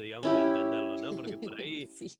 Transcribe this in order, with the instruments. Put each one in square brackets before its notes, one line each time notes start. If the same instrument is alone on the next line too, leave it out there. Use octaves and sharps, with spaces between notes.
[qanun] C#4 E4 G4